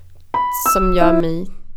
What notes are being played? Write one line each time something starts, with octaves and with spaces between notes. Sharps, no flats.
B5
E6
E4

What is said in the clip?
som gör mig...